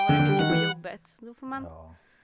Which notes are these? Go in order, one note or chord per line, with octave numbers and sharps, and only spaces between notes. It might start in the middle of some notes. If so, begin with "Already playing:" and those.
Already playing: G5
D3
D3
G3
D#3 F#5
E3